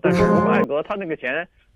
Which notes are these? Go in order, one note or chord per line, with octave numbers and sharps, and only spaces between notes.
F3
G#3
G#3
A#3